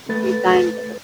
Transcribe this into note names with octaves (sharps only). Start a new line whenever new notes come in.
A3 B4 A6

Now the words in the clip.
que nos en cosas